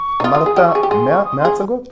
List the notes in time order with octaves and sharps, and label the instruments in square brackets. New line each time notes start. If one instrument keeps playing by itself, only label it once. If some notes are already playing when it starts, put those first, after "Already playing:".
Already playing: [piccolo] C#6
[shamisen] D#4
[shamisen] F4 [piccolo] D#6
[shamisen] F4
G#4
G4
[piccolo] C#6
[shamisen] G#4
G4
[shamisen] G#4 [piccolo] C6
[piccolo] C#6
D#6
[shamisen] G#4 [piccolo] C6